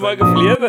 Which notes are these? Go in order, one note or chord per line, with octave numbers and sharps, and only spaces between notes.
A#1 D#6
C#6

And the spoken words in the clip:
багов лета?